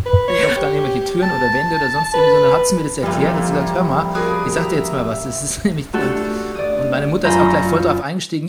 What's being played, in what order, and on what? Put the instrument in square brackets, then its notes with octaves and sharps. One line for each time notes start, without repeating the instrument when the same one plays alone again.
[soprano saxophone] B4
C#5
G4
A5
B4
[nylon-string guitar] C3 F3 [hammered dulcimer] G3 A#3 [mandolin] A3 D#4 F5
[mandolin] D4 G#4 D#6 [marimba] F#4 A#4 B5
[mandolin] E5 A#5
[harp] A3 D4 F#4 G4 A4
D5 D#6
F#2 F4 A#5 B5 G6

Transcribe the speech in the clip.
ich klopfe dann irgendwelche Türen oder Wände oder sonst irgendwie so. Und dann hat sie mir das erklärt, hat sie gesagt, hör mal, ich sag dir jetzt mal was. Das ist nämlich, und, und meine Mutter ist auch gleich voll drauf eingestiegen.